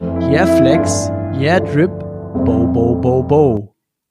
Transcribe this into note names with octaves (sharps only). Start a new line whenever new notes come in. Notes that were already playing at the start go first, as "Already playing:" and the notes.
Already playing: F1 F2 E3 A3 C4
E4
E4
A1 G2 E3 A3 D4 F4
D2 D3 F3
F1 F2 C3 G3 C4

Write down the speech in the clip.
Yeah, flex. Yeah, drip. Bo, bo, bo, bo.